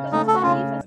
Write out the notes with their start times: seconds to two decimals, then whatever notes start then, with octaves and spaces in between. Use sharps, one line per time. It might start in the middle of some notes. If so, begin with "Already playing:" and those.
Already playing: C#3
0.12 A3 D#4
0.28 A4
0.35 F#4
0.43 C#3 F4